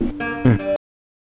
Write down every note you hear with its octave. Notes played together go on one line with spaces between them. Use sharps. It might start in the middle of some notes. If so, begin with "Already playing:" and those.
Already playing: G2
A#3
G3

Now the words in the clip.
Hmm.